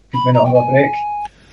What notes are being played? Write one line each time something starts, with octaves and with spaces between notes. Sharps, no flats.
B5
A#5
G5
G#5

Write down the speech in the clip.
Could we not have a break?